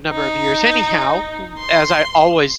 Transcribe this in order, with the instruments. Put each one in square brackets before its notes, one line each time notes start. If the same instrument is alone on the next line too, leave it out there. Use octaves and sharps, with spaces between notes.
[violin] D#4
C6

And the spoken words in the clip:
number of years, anyhow, as I always